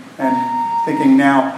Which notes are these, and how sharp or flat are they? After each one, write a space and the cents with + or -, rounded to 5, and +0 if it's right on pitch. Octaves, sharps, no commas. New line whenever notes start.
A#5 -15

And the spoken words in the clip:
and thinking now.